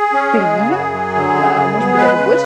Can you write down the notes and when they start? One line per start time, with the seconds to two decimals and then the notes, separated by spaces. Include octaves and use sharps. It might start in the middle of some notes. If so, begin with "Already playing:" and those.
Already playing: G#4
0.13 C#4
0.33 G#3
0.54 C#3
0.70 F#4
0.73 F#2 G#4
0.94 F#3
1.16 D3
1.35 F#2
1.56 C#3
1.77 B3
1.97 G#3 B4
2.17 C#3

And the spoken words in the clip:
три. А, может быть, даже больше.